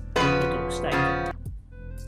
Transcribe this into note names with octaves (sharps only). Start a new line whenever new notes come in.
C#3 F3 B3 B4
C#3 F3 B3